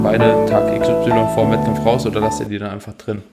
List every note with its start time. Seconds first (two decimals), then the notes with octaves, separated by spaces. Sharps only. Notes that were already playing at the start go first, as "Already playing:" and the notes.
Already playing: A1 A2 F#3 A3 D4
0.20 A4 D5
0.50 B4 E5
0.81 B4 E5
1.11 E5 A5
1.41 D2 D3 B3 D4
2.22 A5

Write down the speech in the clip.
Beine Tag XY vor dem Wettkampf raus oder lasst ihr die dann einfach drin?